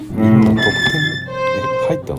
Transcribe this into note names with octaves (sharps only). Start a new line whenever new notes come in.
A2
A6
C5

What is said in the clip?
今の得点え入ったの？